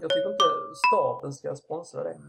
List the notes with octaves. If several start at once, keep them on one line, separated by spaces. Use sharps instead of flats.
C#5
D6
B5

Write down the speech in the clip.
Jag tycker inte staten ska sponsra det.